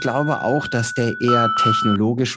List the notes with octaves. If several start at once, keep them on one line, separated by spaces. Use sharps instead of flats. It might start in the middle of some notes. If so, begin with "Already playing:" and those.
Already playing: F#6
E6
E6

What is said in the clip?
glaube auch, dass der eher technologisch